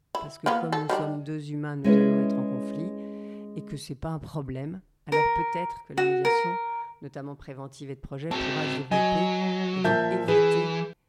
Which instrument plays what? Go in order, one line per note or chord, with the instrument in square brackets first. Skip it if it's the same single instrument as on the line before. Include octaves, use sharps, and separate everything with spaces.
[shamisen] E4
A#3 B3 F4
A4
D#3 G3 D4
[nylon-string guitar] G#3 C#4 E4 B4
[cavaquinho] A#4
F#4
A#4
[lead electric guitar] C4 F#4 [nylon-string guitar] A5
[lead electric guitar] F#3 [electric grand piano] D#5 G#5
[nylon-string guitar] A#2 F3 A#3 [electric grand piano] E5 A5 G6
[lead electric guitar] E3 [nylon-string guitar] G#4 [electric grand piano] B4